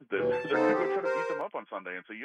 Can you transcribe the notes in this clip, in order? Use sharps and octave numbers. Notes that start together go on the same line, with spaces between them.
D#2 B2 E3
A5
C#3 B3 D#4 A4 C5
G4
A#4 C5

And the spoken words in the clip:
They're, they're going to go try to beat them up on Sunday, and so you